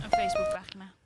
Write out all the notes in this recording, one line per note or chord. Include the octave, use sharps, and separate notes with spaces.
F5
D#5